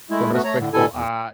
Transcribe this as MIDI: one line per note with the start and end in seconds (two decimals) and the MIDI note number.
0.10 0.31 56
0.10 0.31 57
0.10 0.31 64
0.33 0.42 57
0.33 0.42 59
0.33 0.42 66
0.44 0.58 57
0.44 0.58 73
0.44 0.58 82
0.59 0.70 45
0.59 0.70 50
0.73 0.85 45
0.73 0.85 50
0.73 0.85 55
0.73 0.85 64
0.73 0.85 69
0.73 0.85 80
0.93 1.04 40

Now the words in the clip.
con respecto a